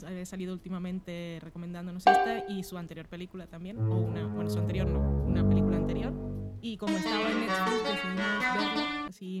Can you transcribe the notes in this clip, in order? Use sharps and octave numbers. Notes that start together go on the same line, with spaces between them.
G4 F#5
A2
G#2
C#2
G1
D#4
A3
G2
F#3
A4
C#4
A2
B3
D4
D4